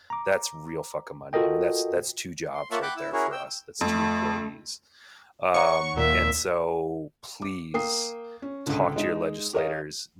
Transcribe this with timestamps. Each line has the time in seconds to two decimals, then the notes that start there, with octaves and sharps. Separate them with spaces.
0.10 A#5 D6
1.33 F4 F#4 A4 A#4 D#5 G5
2.54 C6
2.71 A#3 F4 C#5 E5 F#5 A5
2.82 F#5 G5 B5 D6 F#6
2.96 E4 E6
3.13 C#4 E4 F#4 G#4 A#4 C#5
3.32 G5 E6
3.81 F2 A3
5.54 C#5 F#5 A#5 C#6
5.97 D#2 A#2 E5
7.42 D6
7.74 A#3 G5 D#6 C7
8.42 C#4
8.66 C#2 A2 D3
8.96 G#3 D#4 E7
9.53 G4 A#4 C#5 D#5 F5